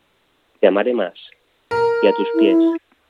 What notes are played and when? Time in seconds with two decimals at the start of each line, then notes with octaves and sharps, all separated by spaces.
1.71 A#4
2.34 E4